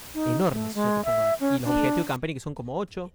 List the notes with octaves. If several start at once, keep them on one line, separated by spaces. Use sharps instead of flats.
D#4
A3
G#3
E5
C#4
D4